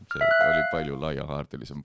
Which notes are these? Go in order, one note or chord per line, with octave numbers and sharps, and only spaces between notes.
F6
E5
F#6
F5